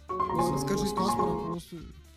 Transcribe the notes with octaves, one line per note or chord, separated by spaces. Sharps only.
F#3 C#6
C6
A#2 A#5
G#5 C6
C3
G#3
A#2 A#5 C#6
G#5 C6
G#3 G#5 C6